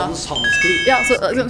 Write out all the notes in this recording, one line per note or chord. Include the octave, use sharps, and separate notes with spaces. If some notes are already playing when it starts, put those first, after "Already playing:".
G7
G#6
E7
C#7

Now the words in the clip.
hans handelskrig. ja, så altså,